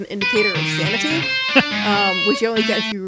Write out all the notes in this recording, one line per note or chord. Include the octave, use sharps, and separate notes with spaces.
B4
D5
D#3
G3
C#3
C5
D4
G#2
C#5
A3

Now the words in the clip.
an indicator of sanity, um, which you only get if you